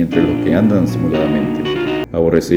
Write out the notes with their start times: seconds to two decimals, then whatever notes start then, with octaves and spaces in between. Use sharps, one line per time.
0.12 A#2 D4 F4
0.38 A#3
0.63 A#2
0.88 F#3
1.14 D3 D#4 F#4
1.40 A#3
1.65 D3 F#4
1.76 F4
1.87 D#4 F#4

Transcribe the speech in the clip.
entre los que andan simuladamente. Aborrecí